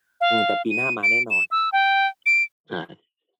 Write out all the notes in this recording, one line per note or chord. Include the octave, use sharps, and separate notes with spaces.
F5
D#7
D7
E7
E6
G5
D7